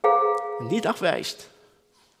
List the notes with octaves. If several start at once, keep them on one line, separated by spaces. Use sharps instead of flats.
G#4 B4 C5 F5 A#5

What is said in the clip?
niet afwijst.